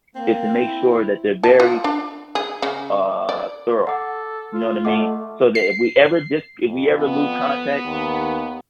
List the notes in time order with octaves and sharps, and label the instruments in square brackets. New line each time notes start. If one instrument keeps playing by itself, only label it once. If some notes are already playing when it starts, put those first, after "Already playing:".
[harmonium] A#3 [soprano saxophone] C4
[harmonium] E4
[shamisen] A5
F4
D4
G#4
C#3
D5
[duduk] A4 [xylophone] F#5 D6
[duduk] F4
[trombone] A3 [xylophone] D#5 F#5 D6
[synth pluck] C7
[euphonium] F2
[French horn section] B3
[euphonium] D#2